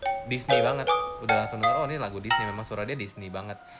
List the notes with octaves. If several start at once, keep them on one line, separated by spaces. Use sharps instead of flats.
C#5 G5
A4 B4 C#5 F5 G#5
B4 G#5 D6 D#6
D5 F#5 G5 A5 F6 C#7
F5 D#6 C7
G5 A#5 E6 F6 A#6 F#7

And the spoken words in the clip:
Disney banget. Udah langsung dengar oh ini lagu Disney. Memang suara dia Disney banget.